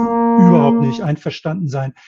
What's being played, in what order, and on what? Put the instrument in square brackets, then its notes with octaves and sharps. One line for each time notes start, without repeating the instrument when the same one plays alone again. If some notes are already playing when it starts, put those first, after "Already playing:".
Already playing: [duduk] A#3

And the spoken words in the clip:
überhaupt nicht einverstanden sein.